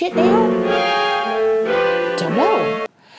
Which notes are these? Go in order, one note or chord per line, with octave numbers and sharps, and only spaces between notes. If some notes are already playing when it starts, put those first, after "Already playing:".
F3 F#3 A3 A#3
G#4 A#4 C#5 F5 G5 G#5
A3
F3 D4 F4 G4 B4
A3 C#5 D#5 F5